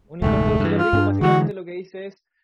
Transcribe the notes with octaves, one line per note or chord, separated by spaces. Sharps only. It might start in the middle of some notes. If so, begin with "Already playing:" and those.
E1 C#2 G#2 A3
G2 E3
F4
G2 C4 D4
D3 E3 G#3 F#4